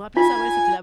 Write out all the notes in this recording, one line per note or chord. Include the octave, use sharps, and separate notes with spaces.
F4 G#5